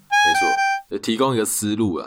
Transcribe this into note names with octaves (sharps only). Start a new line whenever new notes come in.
G#5
G5
G5